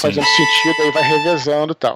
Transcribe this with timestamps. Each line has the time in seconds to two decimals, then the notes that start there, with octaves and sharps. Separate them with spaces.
0.19 A4 B5
0.95 A5